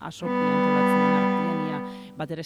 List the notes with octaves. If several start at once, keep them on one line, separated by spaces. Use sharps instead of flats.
G3 B3